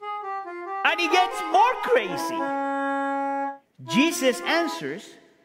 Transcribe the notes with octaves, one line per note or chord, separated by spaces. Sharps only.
G#4
G4
F4
G4
G#4
G#4
G4 A#4
G#4 C5
G4 A#4
G#4
F4
C#4
E4
E4
C#4
E4
F4
F4
G4
G#4
E4